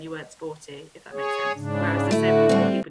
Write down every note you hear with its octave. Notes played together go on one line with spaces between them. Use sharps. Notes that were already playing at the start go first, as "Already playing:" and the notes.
G#4 C#5
G#2 C#3 D4
A2 D3 A3 E4 F#4
G3 C4